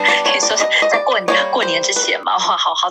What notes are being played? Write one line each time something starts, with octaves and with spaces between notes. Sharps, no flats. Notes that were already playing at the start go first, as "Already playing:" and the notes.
Already playing: G3 B3 D4
D5
C#5
D5
D#5
D#5
D5
G3 A#3 D#4 C#5
C5
B4